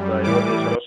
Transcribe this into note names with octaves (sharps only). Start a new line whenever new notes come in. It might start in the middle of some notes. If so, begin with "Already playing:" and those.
Already playing: F#2 G3
A2 E3 G3 D6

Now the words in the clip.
בעוד אה, שלוש